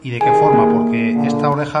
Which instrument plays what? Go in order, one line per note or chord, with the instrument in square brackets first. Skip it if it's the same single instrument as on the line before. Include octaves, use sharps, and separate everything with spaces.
[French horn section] D#3 G4 G#4 [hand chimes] G#5
[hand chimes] A#3
[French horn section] A#2 D3